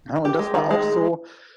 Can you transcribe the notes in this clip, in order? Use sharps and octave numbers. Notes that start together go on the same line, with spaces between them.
G4
G#3
D#3
G#3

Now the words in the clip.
Ja, und das war auch so,